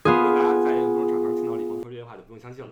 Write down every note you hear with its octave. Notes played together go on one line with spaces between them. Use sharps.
B3 F4 G#4